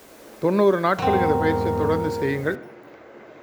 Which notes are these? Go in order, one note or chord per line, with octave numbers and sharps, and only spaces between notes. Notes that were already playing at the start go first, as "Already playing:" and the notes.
E2 G#2 F#3 C4 A#4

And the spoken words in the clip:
தொண்ணூறு நாட்களுக்கு இந்த பயிற்சியை தொடர்ந்து செய்யுங்கள்.